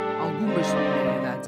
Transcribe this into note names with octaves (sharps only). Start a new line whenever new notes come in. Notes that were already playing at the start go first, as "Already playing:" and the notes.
Already playing: A2 G3 D4 G4 A4
D3 G3 C4 D#4
D#5
D5
C5
D#5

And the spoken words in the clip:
algumas solidariedades